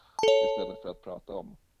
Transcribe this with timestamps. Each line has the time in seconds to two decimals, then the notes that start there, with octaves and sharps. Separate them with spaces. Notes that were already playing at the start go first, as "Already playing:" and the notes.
0.19 A5
0.23 A4
0.28 C#5